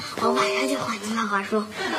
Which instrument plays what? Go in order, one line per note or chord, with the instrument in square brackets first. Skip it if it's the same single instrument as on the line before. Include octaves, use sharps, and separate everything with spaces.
[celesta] G4 D#5 A5 C6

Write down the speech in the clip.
我晚上就还你漫画书。